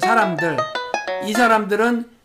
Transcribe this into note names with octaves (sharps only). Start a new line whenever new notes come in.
F#4
E4
A5
D#5
B4
G#5
F#3
F4